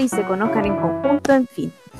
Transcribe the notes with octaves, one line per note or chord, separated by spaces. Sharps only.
F#3 F#4
C#3 E4
D4
E4
E3
C#4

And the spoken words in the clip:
y se conozcan en conjunto, en fin.